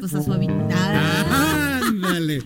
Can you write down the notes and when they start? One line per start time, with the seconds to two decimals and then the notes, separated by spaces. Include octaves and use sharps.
0.09 D3
0.26 C3 D#3
0.48 G2
0.59 A2
0.93 G2
1.26 F2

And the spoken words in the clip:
Pues a suavidad. Ah, ándale.